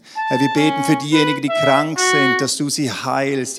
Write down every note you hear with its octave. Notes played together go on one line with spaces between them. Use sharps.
A5
C#4
B4
E5
F#4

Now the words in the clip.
Herr, wir beten für diejenigen, die krank sind, dass du sie heilst.